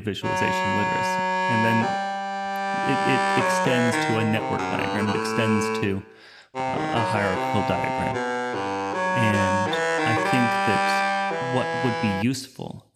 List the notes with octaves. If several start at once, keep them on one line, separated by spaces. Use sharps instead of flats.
F#3
G3
F#3
E3
D#3
D#3
C3
F#2
G2
A2
G2
A2
C3
D#3
F#3
E3
C3
B2
G2
F#3
F#3
D#3
E3
D#3
F#3
G3
E3